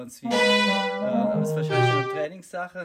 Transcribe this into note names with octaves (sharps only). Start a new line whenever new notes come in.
A#3
G#3 B4
G3
G#3
A#3
G#3
D#3
B2 G4